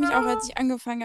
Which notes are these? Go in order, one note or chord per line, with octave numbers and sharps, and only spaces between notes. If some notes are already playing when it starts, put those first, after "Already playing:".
F4
A#4
A4